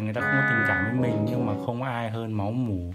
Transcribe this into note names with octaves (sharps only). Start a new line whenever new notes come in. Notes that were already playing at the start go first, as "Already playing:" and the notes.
C#3 G#3 B3 C#4
B2 F#3 C#4
D#2 C#3 G#3 D#4 B4
F#3 C#4 F#4 B4